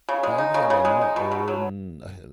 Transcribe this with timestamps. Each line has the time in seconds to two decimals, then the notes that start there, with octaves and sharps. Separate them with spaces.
0.09 C#3
0.23 G#3
0.38 D#4
0.54 C#3
0.70 C#3
0.85 G#3
1.01 D#4
1.16 B2
1.32 B2
1.48 F#3